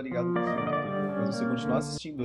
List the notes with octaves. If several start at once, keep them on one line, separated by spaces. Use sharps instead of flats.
F3
A#3 D5
D#5
D3 D5
D#5
D5
G3
C#4
A#3
D3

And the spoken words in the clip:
ligado no filme, entendeu? Faz você continuar assistindo